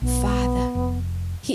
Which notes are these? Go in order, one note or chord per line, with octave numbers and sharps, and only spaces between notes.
B1 B3
F1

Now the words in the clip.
Father. He